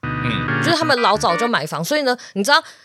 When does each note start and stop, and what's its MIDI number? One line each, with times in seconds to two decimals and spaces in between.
0.03 0.47 38
0.03 0.47 47
0.03 0.47 63
0.48 0.72 46
0.48 0.72 50
0.48 0.72 61
0.48 0.72 65
0.48 0.72 67
0.48 0.72 68
0.81 0.91 47
0.81 0.91 63
0.97 1.11 77
0.97 1.11 79
0.97 1.11 83
0.97 1.11 86
0.97 1.11 87
1.15 1.25 38
1.29 1.47 62
1.29 1.47 70
1.29 1.47 74
1.29 1.47 85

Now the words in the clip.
嗯，就是他们老早就买房，所以呢，你知道，